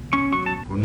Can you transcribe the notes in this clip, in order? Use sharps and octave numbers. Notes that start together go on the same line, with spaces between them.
C#4 C#6
F#3 C#6
A5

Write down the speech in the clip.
con